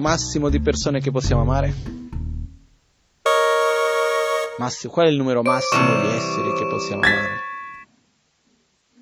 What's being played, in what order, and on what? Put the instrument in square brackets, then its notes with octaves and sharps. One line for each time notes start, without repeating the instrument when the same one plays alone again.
[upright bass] B1
D2
C#3
F#1 C#3
B3 E4
D#1
[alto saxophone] A#4 [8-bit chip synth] C#5 D#5 C#6
[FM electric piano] C5 C#5 D6 [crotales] D7
[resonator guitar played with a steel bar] C3 E3 G3 [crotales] C#6 E7
[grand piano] G#6 A6 B6